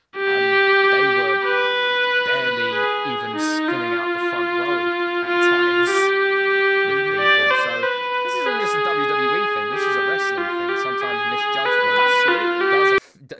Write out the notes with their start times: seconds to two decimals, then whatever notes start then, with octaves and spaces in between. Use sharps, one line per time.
0.17 G4
1.45 B4
2.73 G#4
3.36 D#4
3.68 F4
5.27 F4
5.92 G4
7.19 D5
7.51 C5
7.82 B4
8.46 G#4
9.74 G4
10.38 F4
10.69 G4
11.01 G#4
11.65 B4
12.28 F4
12.61 G4